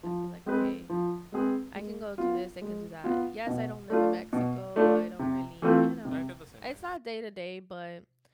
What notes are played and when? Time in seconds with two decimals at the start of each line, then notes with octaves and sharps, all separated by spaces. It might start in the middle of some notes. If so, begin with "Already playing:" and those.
0.03 F3
0.46 G#3 C4 G#4 B4
0.89 F3
1.32 G#3 C4 G#4 B4
1.75 G#3
2.18 B3 F4
2.61 G#3
3.04 B3 F4
3.47 B2
3.90 A3 D4 F4
4.33 B2
4.76 A3 D4 F4
5.19 C3
5.62 E3 A3 C4 F4
6.05 C3